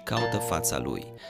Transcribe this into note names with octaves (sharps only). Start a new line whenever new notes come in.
A#2 A5